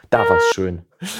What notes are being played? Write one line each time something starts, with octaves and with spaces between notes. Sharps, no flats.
A#4